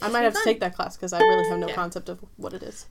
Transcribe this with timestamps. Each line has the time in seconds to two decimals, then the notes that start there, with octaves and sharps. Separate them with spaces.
1.20 A4